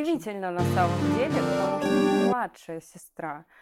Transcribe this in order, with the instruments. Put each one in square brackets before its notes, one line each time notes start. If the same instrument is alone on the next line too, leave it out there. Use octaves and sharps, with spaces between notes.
[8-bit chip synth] G2 C#3 F3 [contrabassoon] A#2
[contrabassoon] D2 [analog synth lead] D4
[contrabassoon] F2 [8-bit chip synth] D3 C4 A#4
[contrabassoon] F1 [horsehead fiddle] G3 B3 [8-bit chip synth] C#5 G5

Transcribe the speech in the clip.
удивительно на самом деле, потому что ты младшая сестра.